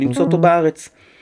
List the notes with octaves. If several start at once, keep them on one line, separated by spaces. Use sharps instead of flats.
B2
C#4
E3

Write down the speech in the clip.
למצוא אותו בארץ.